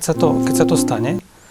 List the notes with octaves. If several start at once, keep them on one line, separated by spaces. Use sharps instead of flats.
A#2 C4
G3
F4
D4
A#2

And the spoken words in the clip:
sa to, keď sa to stane,